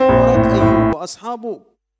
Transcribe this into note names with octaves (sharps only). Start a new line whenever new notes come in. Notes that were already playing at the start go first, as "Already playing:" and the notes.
Already playing: C4
A#1
A2
A2